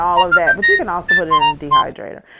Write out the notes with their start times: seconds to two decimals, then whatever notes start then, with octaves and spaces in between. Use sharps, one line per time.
0.16 A#5
0.32 F6
0.47 G6
0.63 A#6
1.09 A6
1.31 C6
1.40 A#5
1.71 C6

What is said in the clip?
all of that, but you can also put it in a dehydrator.